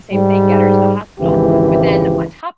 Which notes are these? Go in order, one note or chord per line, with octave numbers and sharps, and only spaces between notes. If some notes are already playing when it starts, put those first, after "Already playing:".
G#2 G3
G#1 C#2 E3 F3 E4 G4